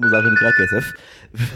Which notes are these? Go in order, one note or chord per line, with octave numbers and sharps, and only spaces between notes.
F#6
D#7
F#6
A6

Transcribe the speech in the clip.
מוזר שנקרא כסף.